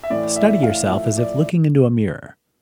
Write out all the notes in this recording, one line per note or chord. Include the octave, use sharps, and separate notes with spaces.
E5
A2 E3 D5
E5
F5
A2 F3 E5
D5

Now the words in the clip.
Study yourself as if looking into a mirror.